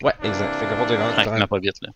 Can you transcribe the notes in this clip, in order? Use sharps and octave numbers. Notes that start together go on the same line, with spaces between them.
C3 E3 A#3 D4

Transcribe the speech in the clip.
ouais, exact. Fait que t'es Tranquillement, pas vite, là.